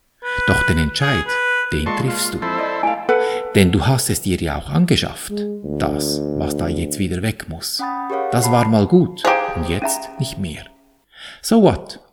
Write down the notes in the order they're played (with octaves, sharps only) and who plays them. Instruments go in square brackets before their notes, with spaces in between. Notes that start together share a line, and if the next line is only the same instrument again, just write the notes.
[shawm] B4
G#4
B4
[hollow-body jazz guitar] A#2 G#3 [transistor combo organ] A5 C6 C#6
[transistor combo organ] F4
[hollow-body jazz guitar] F2 [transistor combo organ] E4 A4 C5
[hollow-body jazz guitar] D5 D#5
[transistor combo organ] A3 [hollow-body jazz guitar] E4 F5 [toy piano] G#5
[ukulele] A4 B4 F#5
[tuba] G#3
D2
[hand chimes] C#4 F#5 G5 B5 D#6 A6
G4 G#4 A#4 C#5 F5 F#5
A5 B5 C7
[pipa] G4 G#4 [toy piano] C5 F5 A#5
[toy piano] C#4 E5 A#5